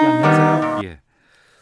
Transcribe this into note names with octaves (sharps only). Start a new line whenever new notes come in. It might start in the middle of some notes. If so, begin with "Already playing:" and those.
Already playing: D#4
D#3 G3 B3
A#2